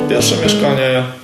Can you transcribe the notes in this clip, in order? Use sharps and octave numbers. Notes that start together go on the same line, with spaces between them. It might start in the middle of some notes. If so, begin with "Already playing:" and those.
Already playing: D3 B3
A2
G#3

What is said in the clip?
Pierwsze mieszkanie